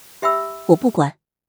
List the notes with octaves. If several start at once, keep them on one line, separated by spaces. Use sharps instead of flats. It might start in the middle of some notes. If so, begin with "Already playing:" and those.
G4 E5 G5 B5 E6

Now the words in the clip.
我不管，